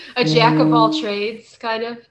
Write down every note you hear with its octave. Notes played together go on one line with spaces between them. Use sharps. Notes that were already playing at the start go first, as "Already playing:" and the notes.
D#3 D#4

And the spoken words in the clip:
a jack of all trades, kind of.